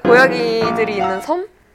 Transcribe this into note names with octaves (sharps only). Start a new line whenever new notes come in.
D#3 E3 F#3 F4 G#4 C5
A#1 F5 D6
F5 F#5 A#5 E6